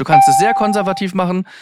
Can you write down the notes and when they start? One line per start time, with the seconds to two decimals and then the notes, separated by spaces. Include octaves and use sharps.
0.12 G5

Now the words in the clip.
Du kannst es sehr konservativ machen.